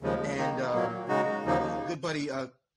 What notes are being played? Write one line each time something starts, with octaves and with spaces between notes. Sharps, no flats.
D#2 C#3 F3 G#3
D#3 A#3 D#4
A#2 F#3 A#3
C#3 G#3 D#4 F#4
D#2 C#3 F3 A#3 D#4